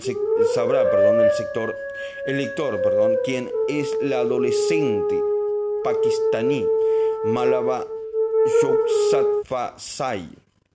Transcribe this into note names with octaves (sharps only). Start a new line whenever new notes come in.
G4
G#4
A4
A#4
B4
C5
D5
D5
C#5
C5
B4
A4
G#4
A4
A4
A4
A4
A#4
A#4
A4
G#4